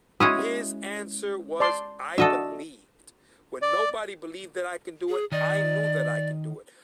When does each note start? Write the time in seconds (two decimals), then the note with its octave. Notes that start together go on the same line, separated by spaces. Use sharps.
0.20 G#3 C#4 E4 F#4 D#6
1.60 D5 A5 C6
2.18 D4 F#4 A4 D#5 E5
3.62 D5
5.09 G#4
5.32 D#3 D5 D#5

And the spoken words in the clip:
his answer was, "I believed." When nobody believed that I can do it, I knew that I can do it.